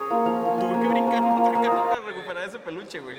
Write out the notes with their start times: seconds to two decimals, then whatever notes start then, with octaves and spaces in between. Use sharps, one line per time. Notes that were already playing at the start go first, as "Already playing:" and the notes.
Already playing: C#4 G#4 A#4 C#5
0.10 A#3 F4
0.25 F3 F5
0.41 A#3 F4
0.57 F3 G#5
0.74 A#3 C#4
0.82 G#5
0.90 F3
1.07 A#3 C#4
1.22 A#3 F5
1.38 F4
1.55 A#3 F5
1.66 D#5
1.71 F4 F5